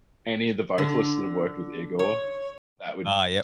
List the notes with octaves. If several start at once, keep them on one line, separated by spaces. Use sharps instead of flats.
D3
C#5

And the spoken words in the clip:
any of the vocalists that have worked with Igor. That would Ah, yep.